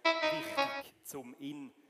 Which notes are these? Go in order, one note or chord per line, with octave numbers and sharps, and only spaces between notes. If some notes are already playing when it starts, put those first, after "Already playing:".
E4
D#4
C#4